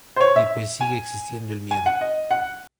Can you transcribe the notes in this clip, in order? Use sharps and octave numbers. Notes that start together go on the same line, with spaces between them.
C5
C#5
E5
G#5
G#5
F#5
D#5
F#5